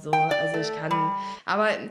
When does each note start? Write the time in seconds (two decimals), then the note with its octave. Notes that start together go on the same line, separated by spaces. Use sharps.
0.13 G5
0.31 D5
0.54 A3
0.91 G3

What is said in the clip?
So, also ich kann, aber